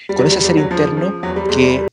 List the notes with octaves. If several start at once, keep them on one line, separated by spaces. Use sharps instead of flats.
G3
E2 F#3
G3
E2 G3
F#3
C#3 F3
F3
E2 F#3
G3
E2 G#3
G3